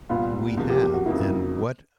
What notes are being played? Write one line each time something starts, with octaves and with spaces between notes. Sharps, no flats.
C2 A#2 G3 B3 F4
C#2 C3 F3 A#3
G4
G4
F#4
F2 C#3 F#3 A#3 D#4 E4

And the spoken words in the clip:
we have and what